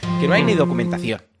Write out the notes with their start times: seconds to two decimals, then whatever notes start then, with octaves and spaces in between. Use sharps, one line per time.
0.03 F3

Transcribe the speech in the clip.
que no hay ni mm. documentación.